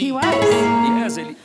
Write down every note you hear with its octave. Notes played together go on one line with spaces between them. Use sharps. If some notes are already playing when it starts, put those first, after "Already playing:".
E4
C#5
G#4
A#3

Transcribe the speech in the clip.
he was. Yes, ele.